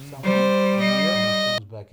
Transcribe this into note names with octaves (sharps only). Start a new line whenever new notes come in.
G3 C5
D#5